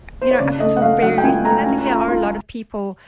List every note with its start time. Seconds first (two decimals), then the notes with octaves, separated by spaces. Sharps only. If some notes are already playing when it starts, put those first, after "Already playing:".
0.21 C5
0.31 C#5
0.40 C#3 D5
0.60 A3 D#5
0.77 F#5
0.82 A3 F5
1.02 F#3 F#5
1.18 G5
1.23 C#2 G#5
1.45 A3 A#5
1.66 C#4
1.87 F4
2.08 F4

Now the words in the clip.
you know, up until very recently, and I think there are a lot of people